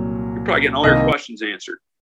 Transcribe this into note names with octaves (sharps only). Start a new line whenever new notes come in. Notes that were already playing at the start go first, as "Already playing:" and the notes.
Already playing: C2 A#2 F#3
C2 C3 D#3 A#3 D#5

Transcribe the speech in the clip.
you're probably getting all your questions answered.